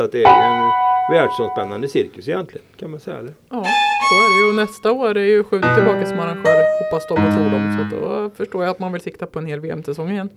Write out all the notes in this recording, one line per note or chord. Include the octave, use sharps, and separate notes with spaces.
F#5 B5
G#5 A5
C#6
B2
G3
D#5
G#2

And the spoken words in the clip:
Att det är ju en världsomspännande cirkus egentligen, kan man säga. Eller? Ja, så är det ju. Och nästa år är ju Skövde tillbaka som arrangör, hoppas de och tror de. Så att då förstår jag att man vill sikta på en hel VM-säsong igen.